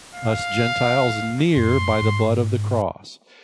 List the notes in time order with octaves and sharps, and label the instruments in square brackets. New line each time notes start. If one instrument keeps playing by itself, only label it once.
[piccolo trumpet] F5
[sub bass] F#2 [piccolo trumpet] C6
[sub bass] G#2